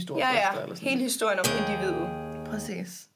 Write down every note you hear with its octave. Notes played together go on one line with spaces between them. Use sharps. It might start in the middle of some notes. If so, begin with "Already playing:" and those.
D#2 G#4 G5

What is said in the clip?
store ja, ja. Eller sådan. Hele historien om individet. Præcis.